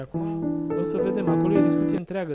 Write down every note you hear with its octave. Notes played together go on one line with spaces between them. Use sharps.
E3
D4
A4
B3
E3
D4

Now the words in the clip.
Acum o să vedem. Acolo e o discuție întreagă.